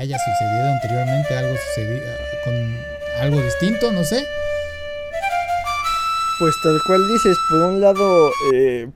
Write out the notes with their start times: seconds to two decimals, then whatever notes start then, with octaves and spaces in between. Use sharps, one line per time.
0.13 G5
0.18 F5
0.80 E5
0.88 F5
1.06 E5
1.24 D5
1.42 D5
1.54 C#5
1.67 D5
3.00 D5
3.31 A#4
3.36 C#5
3.72 D5
5.12 E5
5.22 G5
5.30 F5
5.48 F5
5.65 D6
5.84 E6
7.95 D6
8.31 C#6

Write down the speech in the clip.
haya sucedido anteriormente algo sucedido ah, con algo distinto, no sé. Pues tal cual dices, por un lado eh,